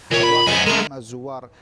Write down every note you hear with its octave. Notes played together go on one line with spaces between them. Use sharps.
A#2 E3 C#5 D6
B5
F#2 B3 C5 D#5 G#5
G#3 A3 A#4